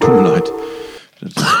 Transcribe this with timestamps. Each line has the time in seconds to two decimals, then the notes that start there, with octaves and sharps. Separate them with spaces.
0.01 E4 G4 A4 A#4 F#5 A5